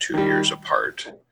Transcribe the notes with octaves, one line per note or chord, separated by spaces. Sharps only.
D#3 G3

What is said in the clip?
two years apart